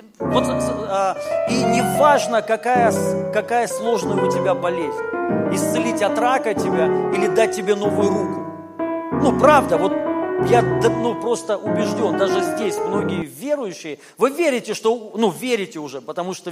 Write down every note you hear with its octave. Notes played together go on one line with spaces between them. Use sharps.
E2 C#3 F3 A3 C#5
D#5
D5
D#5
D5
D#5
E5
C#2 C#3 F#3 A#3 E5
F5
F#5
E5
D#5
G2 E3 G3 D5
C#5
B4
C#5
C5
B4
F2 C#3 F#3 A4
B4
C5
B4
A4
A#4
F4
A2 E3 G3 A#3 D#4
D4
D#4
E4
D#4
D4
F2 D3 F#3 A3 G4
F#4
G#4
F#4
F4
F#4
G2 D#3 F#3 D#4
E4
E4
E2 C#3 F#3 A#3
D#4
D#4
D4
D#4
E4
F#4
D2 C3 F3 F#4
G4
F#4
E4
E4
A2 F3 G#3 D#4
D4
D#4
F#4
F4
D#4
G#4
A4
G2 E3 G3 A#4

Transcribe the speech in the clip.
Вот, а, и неважно, какая, какая сложная у тебя болезнь. Исцелить от рака тебя или дать тебе новую руку. Ну, правда, вот я ну, просто убежден, даже здесь многие верующие, вы верите, что, ну, верите уже, потому что